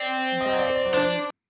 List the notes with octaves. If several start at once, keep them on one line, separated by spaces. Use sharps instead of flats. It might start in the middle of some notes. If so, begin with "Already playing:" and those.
Already playing: C4 D5
D#5
D5
D5
D4 C5